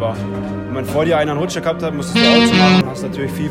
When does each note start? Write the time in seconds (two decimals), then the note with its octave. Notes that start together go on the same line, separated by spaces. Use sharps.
2.16 A#3
2.53 F#3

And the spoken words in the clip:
war. Wenn vor dir einen Rutscher gehabt hat, musstest du Auto machen und hast natürlich viel